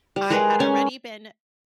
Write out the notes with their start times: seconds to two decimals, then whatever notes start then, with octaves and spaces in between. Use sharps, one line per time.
0.16 G3
0.30 G#3 G#4 A#4 B4
0.60 C#4 G#5